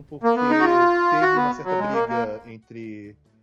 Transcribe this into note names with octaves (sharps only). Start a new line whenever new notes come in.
A#3
B3
D#4
F#4
F4
F#4
B3
F#3
G#3
A#3
A#3